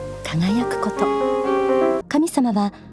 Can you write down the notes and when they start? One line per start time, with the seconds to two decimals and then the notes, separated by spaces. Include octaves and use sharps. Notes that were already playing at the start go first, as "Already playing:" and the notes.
Already playing: C5
0.49 A#4
0.61 G4
0.73 A#4
0.97 C#4 G#4
1.21 C4
1.44 C#4 G4
1.57 C#4
1.69 C4
1.81 E4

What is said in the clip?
輝くこと。神様は